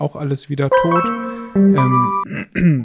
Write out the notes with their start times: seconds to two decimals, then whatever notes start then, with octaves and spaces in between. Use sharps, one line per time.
0.72 C5 B5 G6
0.91 C#6 E6
1.04 A#3
1.56 G3
1.78 B5 D6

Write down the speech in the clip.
auch alles wieder tot. Ähm,